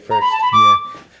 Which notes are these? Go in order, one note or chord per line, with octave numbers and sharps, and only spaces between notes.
A#5
B5
A5
B5
D6